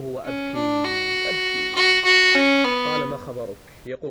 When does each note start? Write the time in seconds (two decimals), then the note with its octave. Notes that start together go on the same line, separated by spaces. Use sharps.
0.24 C#4
0.54 D4
0.84 F#4
1.74 F#4
2.04 F#4
2.35 C#4
2.64 B3